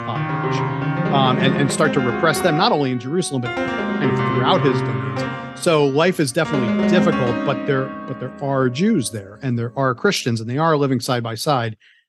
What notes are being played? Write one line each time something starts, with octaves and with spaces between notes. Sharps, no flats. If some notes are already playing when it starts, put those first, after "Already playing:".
Already playing: A#2
D#3
C#3
C3
C#3
D#3
F3
G#3
F#3
G#3
F#3
F3
F#3
G#3
C4
F4
G#4
F#4
F#4
F4
C4
A#3
G#3
F#3
C3
A#2
C3
C3
A#2
C#3
C3
C4
A#3
A#3
G#3
G#3
F#3
G#3
C4
C#4
D#4